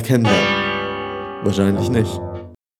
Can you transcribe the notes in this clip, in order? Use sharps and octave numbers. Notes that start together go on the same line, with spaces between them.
C#2 G2 G3 B3 C#4
G1 F2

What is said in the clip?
kennenlernen? Wahrscheinlich nicht.